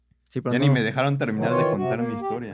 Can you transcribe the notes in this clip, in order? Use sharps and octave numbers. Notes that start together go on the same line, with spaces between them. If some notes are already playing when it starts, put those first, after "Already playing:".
C3 D#3 E3 F#3
D#3 E3 F4 C#5
C3 F#4
A#3
G4